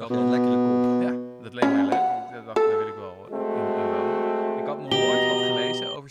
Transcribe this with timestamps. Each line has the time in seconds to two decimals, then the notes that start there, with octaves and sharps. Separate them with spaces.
0.10 B2
1.62 C#4
1.92 F#5
2.56 A4
3.30 G#3 A3 C4 F#4
4.91 B2 G4 D#5 A#5 G7